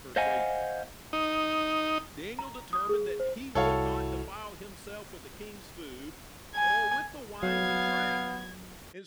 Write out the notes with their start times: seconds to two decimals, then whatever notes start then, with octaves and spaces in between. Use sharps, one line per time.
0.16 C5 D#5 F5 F#5 G#5
1.13 D#4
2.39 A#5
2.73 D#6
2.89 G#4
3.20 C5
3.55 C2 E4 F#4 A4 C#5 F5
6.55 G#5
7.43 F#3 B3 F5 G#6